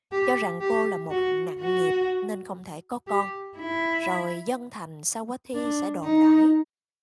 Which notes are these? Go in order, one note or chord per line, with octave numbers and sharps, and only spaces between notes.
G4
G4
F#4
F#4
G4
E4
D4
D#4